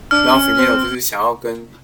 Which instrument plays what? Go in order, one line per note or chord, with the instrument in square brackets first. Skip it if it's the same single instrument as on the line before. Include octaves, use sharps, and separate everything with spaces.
[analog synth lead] D4 [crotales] F6
[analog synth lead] C#4
C4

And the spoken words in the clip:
Young Ferdinand 就是想要跟